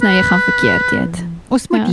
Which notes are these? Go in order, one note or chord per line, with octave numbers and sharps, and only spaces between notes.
B4